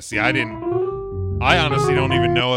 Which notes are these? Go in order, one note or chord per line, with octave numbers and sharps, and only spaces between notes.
B1 D#4
D#4
A#2
E4
B1 E4
F4
A#2 F#4
G4
G1
F#2
C#2
C3
G#1 G#4
F#4
G2
E4
G#1 F4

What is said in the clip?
see I didn't I honestly don't even know